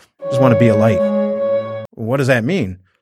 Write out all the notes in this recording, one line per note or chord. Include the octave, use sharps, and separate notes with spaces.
D#3 C#5
A3
G#3
A2 C#5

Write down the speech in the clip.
Just want to be a light. What does that mean?